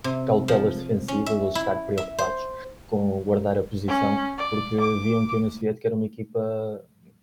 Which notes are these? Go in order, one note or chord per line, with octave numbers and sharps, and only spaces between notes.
C3
F3
C#4
E5
E4
E5
C5
C#4
D5
D6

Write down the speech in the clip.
cautelas defensivas ou de estar preocupados com guardar a posição, porque viam que a União Soviética era uma equipa